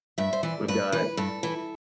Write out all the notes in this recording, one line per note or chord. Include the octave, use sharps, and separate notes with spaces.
G2 E5
C5
E3 D5
G2 B4
E3 B4
G2 A4
E3